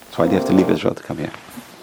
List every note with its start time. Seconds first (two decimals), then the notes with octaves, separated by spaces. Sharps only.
0.23 D2 C3 A#3 C4
0.35 C4
0.55 D4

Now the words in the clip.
So why do you have to leave Israel to come here?